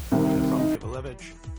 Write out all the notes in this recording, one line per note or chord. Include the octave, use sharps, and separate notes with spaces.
C2 C3 D#3
D#4